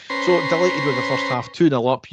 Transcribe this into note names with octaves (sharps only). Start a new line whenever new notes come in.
C#4 B4 C5 A#5 C6